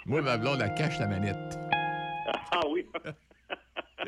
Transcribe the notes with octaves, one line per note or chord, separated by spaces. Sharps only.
D#3 F3 F5
G#5